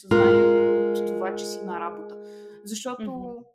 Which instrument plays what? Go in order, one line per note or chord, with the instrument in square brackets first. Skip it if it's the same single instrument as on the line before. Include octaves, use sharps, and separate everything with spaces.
[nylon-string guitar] G#3 F4 A#4